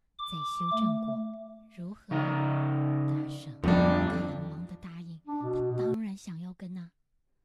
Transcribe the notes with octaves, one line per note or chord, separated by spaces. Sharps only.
D6
A3
C#3 D#4
F2 D3 G3 D4
D4
B2
B2